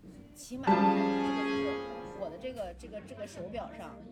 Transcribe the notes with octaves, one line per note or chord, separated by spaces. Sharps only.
F3 G3 C#4 G#4 A5